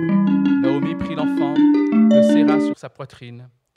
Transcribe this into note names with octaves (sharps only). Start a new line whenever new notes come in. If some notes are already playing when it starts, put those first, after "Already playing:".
Already playing: E3 E4
G3
C#4
C#4
E4
F#3
F#3
C#4
E4
D4
G4
A3
D5
D4
G4